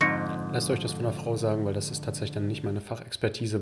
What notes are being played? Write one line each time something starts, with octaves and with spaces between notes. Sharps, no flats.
F2 G#2 D3 C#6 A#6 C#7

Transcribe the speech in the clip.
Lasst euch das von einer Frau sagen, weil das ist tatsächlich dann nicht meine Fachexpertise,